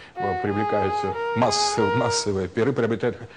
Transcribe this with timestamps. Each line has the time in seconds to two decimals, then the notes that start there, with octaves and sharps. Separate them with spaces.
0.17 F#4
0.49 G#4
1.14 A#4
1.47 G#4
1.79 A#4